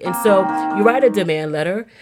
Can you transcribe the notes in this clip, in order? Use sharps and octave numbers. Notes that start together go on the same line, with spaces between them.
A#3 C4
D#3
C4
D#3 A#3
A#3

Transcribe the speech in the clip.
And so you write a demand letter,